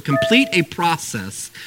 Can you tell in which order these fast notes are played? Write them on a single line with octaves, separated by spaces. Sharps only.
D#6 E5 A6